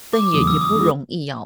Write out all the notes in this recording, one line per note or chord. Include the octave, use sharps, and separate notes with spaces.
D6
D6
E2 C#3 F#3 A3 D#6
E6
D#6
D#3 G#3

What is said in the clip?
但也也不容易哦。